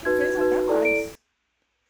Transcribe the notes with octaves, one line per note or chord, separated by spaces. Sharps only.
D#4 F#4 B4 G#6
G#6
D#4 F#4 B4
E4 A4 D5
D7